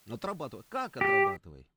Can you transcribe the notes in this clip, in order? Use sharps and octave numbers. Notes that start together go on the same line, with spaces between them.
G4